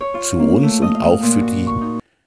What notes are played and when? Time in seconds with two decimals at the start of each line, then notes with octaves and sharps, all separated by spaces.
0.01 C#5
0.14 F4
0.39 A#3
0.63 A3
0.82 D#5
0.95 F5
1.23 A#2
1.41 F#4
1.67 C#6
1.81 D#4